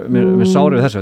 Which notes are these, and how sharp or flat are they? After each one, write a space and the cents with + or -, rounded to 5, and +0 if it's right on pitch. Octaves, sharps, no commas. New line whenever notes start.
F#3 +20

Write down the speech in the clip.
með, með sári við þessu.